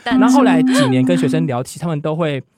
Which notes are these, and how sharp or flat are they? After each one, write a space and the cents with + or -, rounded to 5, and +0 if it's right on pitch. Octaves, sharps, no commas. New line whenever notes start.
C4 -25